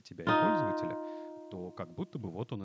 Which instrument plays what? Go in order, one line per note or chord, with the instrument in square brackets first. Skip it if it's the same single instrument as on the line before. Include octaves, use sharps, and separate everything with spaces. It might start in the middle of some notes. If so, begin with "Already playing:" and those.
[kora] D#4 F4